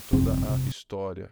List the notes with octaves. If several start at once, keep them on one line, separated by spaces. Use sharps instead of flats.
G1 F2 C3 C4
C3